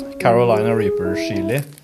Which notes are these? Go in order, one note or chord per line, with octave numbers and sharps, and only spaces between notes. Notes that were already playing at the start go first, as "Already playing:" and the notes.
Already playing: C#4
F#3
G#4
G#4
E4
E4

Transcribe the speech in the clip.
Carolina Reaper chili